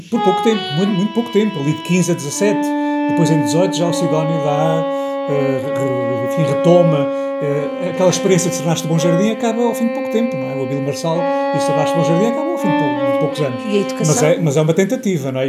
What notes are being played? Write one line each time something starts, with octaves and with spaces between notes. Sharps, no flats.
G#4
F#4
E4
D4
C#4
C4
C#4
C4
C#4
C4
C#4
D4
C#4
C4